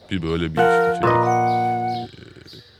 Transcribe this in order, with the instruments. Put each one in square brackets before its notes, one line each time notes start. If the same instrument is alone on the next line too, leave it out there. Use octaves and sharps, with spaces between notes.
[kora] F3 F#5 [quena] A#4
[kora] A#2 B4 D#5 [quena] A#5
[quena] F#5